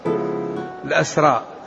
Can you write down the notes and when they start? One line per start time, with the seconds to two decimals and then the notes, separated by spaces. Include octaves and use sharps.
0.05 C#3 F3 G#3 B3 E4 A4
0.56 F#4